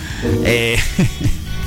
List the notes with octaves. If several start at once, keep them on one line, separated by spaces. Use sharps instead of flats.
B2 A#3 D#4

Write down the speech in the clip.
Eh,